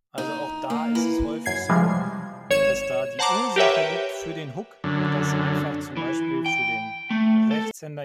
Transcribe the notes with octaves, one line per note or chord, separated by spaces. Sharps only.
D#4
A#3
E3
F#2 G#6 C7
C3 E3 F3 G3 G#3
G#1 C#5 G#6 E7
C5 F#5 A5 A#5 C6 D6
G4 A#4 B4 C#5 E5 G5
F#2 D3
E3
G5
A3
A4